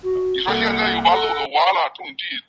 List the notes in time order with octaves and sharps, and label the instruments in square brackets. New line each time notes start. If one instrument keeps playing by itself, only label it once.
[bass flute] F#4
[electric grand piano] C2 A#3 F#5 [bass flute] A4
[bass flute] A4 [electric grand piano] F#5 A#5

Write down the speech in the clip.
你说现在又把路都挖了，种地，